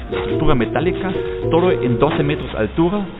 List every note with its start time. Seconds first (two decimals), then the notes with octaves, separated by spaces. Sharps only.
0.11 F#4 A#4
0.30 A#2 E4 G4
0.44 F#4
0.58 E4
0.72 F#4
0.86 E4 G4
1.14 F#4 A#4
1.42 A#2 G4 B4
1.65 G4
1.70 F#4 A#4
2.08 E4
2.17 F#4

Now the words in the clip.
estructura metálica, todo en 12 metros de altura